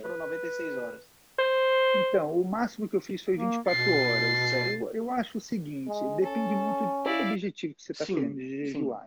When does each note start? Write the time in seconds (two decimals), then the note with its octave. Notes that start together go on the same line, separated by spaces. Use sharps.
0.04 B4
1.39 C5
3.35 A#3
3.69 B2 A6 C7
5.87 G#3
6.21 C#4 A4
7.04 E4 D5 F5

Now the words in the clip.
foram 96 horas. Então, o máximo que eu fiz foi 24 horas. Eu, eu, acho o seguinte, depende muito de qual objetivo que você está querendo jejuar,